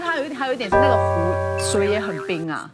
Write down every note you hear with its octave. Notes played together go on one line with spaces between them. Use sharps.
F#2 C3 G4 C#5 D#5 B5